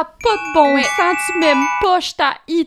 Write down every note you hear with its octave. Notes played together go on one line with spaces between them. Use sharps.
D7
G#5 C#6 F#6 E7
D7
B6
G#5 D6 F#6 C#7
D7
E7
E7
G#5 B5 D6 F#6 D7
C#7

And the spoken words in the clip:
a pas de bon Ouais. sens, tu m'aimes pas, je t'haïs.